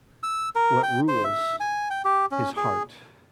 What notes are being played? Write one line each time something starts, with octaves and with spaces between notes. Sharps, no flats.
E6
A#4
G5
C5
E5
G#5
G5
G4
C#4
G#4